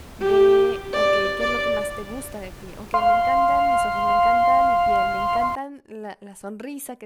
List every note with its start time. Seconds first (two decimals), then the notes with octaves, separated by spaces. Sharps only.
0.20 G4
0.93 D5
1.40 D5
2.94 F5 C6